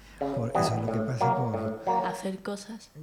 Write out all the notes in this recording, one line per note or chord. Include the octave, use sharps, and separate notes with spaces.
C#3
E3 G3 B3
A2
F#3 A#3
A2
F#3 A#3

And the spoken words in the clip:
Por, eso es lo que pasa por hacer cosas.